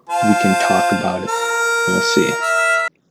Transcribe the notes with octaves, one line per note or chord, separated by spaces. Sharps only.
F4 C5 A5
A#4
E5 F6